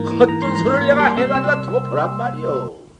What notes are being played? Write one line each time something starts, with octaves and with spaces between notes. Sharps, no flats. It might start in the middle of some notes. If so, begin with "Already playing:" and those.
Already playing: G#2 E3 A#3 A#5
E3
G#2 A#5
G#2 C6
A#5
G#2
A#3
G3 C6
C3 E6
C3 E6